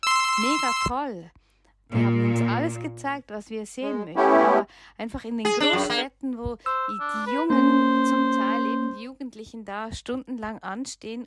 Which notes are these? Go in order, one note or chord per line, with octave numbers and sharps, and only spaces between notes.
C6 E6
A#2
G#3
A3 B3 C#4 E4 G4
G#4
D4
F#2
A#3
C5 E6
D4
B4
A#3 C#4 C5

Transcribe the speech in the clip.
mega toll. Die haben uns alles gezeigt, was wir sehen möchten. Aber einfach in den Großstädten, wo die Jungen, zum Teil eben die Jugendlichen da stundenlang anstehen